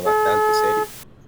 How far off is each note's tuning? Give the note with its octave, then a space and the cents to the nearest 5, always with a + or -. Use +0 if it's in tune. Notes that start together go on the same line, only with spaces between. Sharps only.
A4 -45